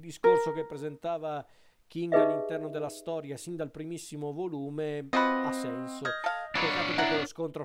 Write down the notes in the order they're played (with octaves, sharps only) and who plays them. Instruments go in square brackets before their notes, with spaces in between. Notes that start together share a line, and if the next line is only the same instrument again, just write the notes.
[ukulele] A#4
[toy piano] D#4 G4 G#4 B4 D#5 E5
[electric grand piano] C4 [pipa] F4 F#4 B4 [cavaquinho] D#5
[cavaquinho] D#5 [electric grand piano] F6 G6 G#6
[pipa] A4 F5
[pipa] F#3 A#3 B3 [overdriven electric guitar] D4 C#5
[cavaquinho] E4 A#5 [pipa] F#5